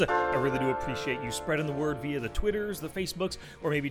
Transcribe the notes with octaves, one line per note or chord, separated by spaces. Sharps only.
D4 F4 A4 C5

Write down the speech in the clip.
I really do appreciate you spreading the word via the Twitters, the Facebooks, or maybe